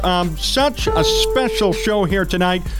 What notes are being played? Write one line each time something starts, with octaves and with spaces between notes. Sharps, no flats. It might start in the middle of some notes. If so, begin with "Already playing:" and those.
A4